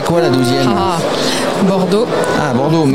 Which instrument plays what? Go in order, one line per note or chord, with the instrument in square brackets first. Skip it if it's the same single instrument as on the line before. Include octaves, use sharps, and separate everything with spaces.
[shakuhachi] F4
C4
G4
D#4
B4
E4